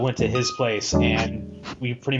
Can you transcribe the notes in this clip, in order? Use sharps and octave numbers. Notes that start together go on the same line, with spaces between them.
E2 A2
D#6
E2 D3 F#3 G#3 D4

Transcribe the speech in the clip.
went to his place, and we pretty